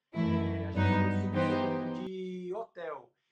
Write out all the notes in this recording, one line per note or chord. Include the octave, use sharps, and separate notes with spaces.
F#2 E3 A3 E4
G2 F#3 B3 D#4
E3 B3 D#4 G4 C5